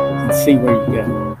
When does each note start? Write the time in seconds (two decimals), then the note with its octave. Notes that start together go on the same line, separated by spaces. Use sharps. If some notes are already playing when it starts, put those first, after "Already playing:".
Already playing: C#2 C#5
0.10 C#3
0.29 C#3 D5
0.48 C#3
0.67 F1 C#5
0.88 F1
1.07 F1